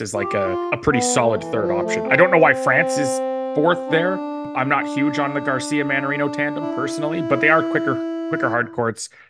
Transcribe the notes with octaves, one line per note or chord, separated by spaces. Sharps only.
F4
G4
F4
B3
A3
E3
G3
F3
A3
C4
D4
D4
E4